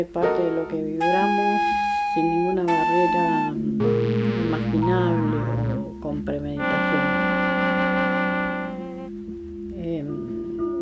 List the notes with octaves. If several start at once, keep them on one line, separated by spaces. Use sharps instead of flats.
F#4 A4 A#4 D#5
G#5
A5
A#2 G#4 A#4
A#5
F#3 C4 D4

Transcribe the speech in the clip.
es parte de lo que vibramos sin ninguna barrera mm, imaginable o con premeditación. Em,